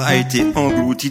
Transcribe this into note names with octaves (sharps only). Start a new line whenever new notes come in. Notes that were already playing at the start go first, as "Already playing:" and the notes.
Already playing: C3
F#3
A2 D#4
G#2
F#2 E4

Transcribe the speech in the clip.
a été engloutie